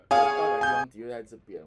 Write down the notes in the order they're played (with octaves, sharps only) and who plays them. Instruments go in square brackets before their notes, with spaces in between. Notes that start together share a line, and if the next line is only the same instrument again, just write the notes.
[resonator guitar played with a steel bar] G#4 C#5 F5 [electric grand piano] G#5 D#6
[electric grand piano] G#5 G6